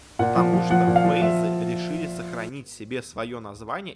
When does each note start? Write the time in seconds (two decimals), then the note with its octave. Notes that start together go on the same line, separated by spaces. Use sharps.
0.19 A#2 F#5
0.36 F3
0.53 F3
0.70 F3 F#5
0.87 A#2
0.96 F5
1.04 F3
1.21 F3 E5